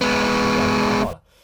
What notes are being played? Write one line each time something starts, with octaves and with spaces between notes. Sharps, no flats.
G#3 B3